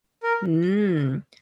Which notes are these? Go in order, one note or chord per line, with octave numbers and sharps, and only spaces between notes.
A#4